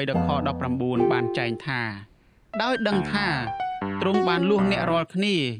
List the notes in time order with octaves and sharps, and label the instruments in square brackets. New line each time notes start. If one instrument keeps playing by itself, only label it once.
[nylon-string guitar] F2 G#3 B3 F5 A5
F4 G4 A4 G5
[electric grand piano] E5
G6
D2
G5
F#5
G2
F#4
C#4
B1
E4